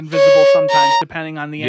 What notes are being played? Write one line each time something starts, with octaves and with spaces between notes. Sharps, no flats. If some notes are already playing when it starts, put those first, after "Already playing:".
C#5
A#5